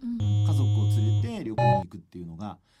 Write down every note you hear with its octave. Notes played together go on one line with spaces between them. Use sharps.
G#2
B2 D5 G#5